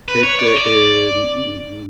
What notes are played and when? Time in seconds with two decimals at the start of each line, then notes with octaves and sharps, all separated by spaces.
0.08 B4
0.23 C#5
0.39 D5
0.48 C#5
0.56 D5